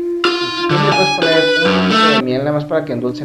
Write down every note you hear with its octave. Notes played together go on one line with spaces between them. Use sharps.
F4
D3
G#5
B4
F#2
A3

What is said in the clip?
y si quieres le puedes poner un poquito de miel, nada más para que endulce,